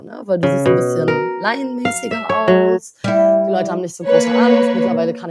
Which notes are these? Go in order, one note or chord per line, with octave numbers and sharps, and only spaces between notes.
C#3
B2
A#4
F5
E5
C#5
F#3
G3 E4
A#3 B4 C#5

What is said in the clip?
ne? weil du siehst ein bisschen laienmäßiger aus. Die Leute haben nicht so große Angst. Mittlerweile kann